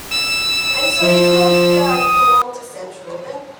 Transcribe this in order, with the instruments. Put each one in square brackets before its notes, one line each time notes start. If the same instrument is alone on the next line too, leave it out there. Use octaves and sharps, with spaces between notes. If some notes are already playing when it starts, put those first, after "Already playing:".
[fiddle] E6
[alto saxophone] F3
[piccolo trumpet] D#6